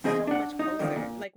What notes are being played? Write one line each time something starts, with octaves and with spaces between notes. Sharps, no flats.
E2 C4 G#4 D#5 F5 G#5
D4 F#5
D#4
D3 D#3 F3 C4
A#2